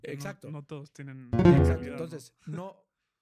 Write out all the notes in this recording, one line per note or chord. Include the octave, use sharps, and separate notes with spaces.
A#2
F#3
F3
C#3
E2